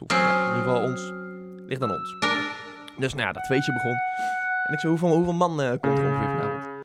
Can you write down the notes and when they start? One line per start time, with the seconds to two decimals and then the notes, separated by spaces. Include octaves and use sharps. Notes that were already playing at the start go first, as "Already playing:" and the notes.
0.10 F#3 C4 C#4 D#6 F6 C7
1.82 E6
2.22 D4 A#4
3.36 F#5
5.84 C#3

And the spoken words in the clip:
Of ja, in ieder geval ons. Ligt aan ons. Dus nou ja, dat feestje begon. En ik zei, hoeveel, hoeveel man eh, komt er ongeveer vanavond?